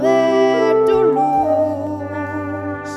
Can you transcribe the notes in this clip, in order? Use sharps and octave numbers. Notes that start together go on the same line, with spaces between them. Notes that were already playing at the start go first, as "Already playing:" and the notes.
G4
G4
A#4
A4
G5
D#5
D#5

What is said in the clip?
de tu luz.